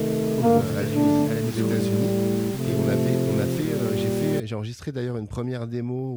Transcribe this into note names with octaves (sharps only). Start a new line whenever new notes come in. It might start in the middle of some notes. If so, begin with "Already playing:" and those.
Already playing: C3 D#3 A3
D3 A3 A#3
D4
A2 G3
C3 F3 A3
A#2 G3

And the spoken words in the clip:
aux, aux euh, à- États-Unis, aux- à la aux. États-Unis. Et on avait, on a fait, euh, j'ai fait, j'ai enregistré d'ailleurs une première démo